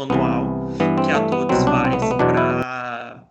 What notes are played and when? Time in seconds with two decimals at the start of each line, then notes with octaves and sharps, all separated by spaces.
0.10 C2 C3 E3 B3
0.80 G2 E3 B3
0.98 C4
1.15 A3
1.32 B3
1.49 C2 B2 F#3 C4
1.67 D4
1.85 C4
1.93 B3
2.02 A3
2.11 B3
2.19 E2 B2 F#3 D4
2.37 E4